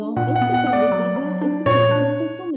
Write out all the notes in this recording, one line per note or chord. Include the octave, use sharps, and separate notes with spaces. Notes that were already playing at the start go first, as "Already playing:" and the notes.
Already playing: D4
A#2 F#5
F#5
B3
F#5
B3
D5
F#3
F#3
D4
A#2 C#5
D4